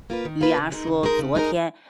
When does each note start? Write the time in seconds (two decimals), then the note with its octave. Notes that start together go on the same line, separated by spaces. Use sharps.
0.10 A#3 F4 B4
0.25 D#3
0.41 A#3 F4 B4
0.57 C#3
0.72 G#3 D#4 A#4
0.87 C#3
1.03 G#3 D#4 A#4
1.19 C#3
1.35 G#3 D#4 A#4